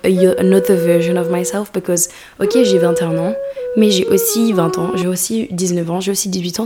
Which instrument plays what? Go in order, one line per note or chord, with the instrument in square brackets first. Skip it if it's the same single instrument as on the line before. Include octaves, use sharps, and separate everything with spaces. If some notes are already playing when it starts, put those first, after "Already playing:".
[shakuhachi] C#5
C#5
B4
G#4
A#4
B4
C#5
C#5
B4
A#4
A#4
G#4
G#4
F#4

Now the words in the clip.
another version of myself because ok j'ai 21 ans mais j'ai aussi 20 ans, j'ai aussi 19 ans, j'ai aussi 18 ans.